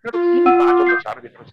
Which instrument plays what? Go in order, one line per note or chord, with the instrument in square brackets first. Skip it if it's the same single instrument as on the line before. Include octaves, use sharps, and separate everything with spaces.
[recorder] F4
[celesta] F#5 E6 D#7
D6
D#6 G6 C7